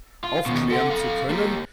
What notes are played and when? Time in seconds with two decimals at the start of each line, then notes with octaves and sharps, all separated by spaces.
0.24 F4
0.46 D#2 B2
0.71 A4 F#5
0.90 A4 F5
1.30 A#3 G4